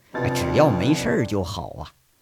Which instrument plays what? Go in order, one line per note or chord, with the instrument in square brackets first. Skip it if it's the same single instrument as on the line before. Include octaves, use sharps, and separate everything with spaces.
[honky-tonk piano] F1 B2 A6 [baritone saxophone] F2 [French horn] D4